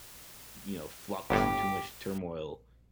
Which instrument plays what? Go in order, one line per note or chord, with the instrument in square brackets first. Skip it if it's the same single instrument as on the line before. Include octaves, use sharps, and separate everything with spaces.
[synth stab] G1 A2 [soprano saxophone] G4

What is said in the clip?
you know flux and too much turmoil